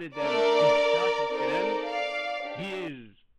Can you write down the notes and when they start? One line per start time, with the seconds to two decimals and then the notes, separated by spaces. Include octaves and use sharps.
0.18 A3 D4 A4 A#4 D5
1.30 C4 D#4 A4 A#4 D5
1.86 D5 F5
2.42 D4 G4